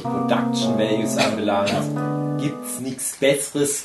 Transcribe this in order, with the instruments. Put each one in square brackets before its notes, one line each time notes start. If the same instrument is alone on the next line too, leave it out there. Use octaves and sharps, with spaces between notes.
[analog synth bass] C3 [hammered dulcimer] A#3 B3
[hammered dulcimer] A2 G#3
[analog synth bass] D3
[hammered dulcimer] B3 D5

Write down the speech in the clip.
Production Values anbelangt, Ja. gibt es nichts Besseres.